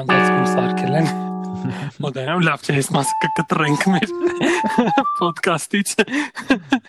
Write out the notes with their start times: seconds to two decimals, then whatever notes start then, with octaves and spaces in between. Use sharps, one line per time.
0.09 F#3 D#4 F#4 G#4 D5
3.04 A5
3.64 B5
3.84 G5
4.07 F4
4.56 A5
4.89 G#5
5.04 D6